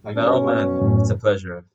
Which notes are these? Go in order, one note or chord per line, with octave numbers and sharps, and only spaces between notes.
B2 C#4
F#2 A2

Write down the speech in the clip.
Thank you No, very much. man, it's a pleasure.